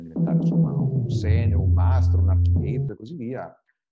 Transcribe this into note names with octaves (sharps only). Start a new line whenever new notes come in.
E3
E3
E3
E3
C#3
C3
A#2
G#2
F2
G2
E2
F2
C#3